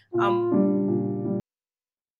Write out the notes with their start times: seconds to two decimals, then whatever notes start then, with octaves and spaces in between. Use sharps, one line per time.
0.14 A#2 F4
0.51 G3 D4
0.88 A#2
1.25 G3